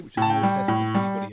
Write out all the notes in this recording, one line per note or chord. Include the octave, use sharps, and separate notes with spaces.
A2 A5
G5
G3
A2
G3